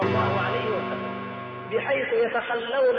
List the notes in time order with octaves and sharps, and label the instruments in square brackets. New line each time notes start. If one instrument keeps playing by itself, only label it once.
[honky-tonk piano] G2 B2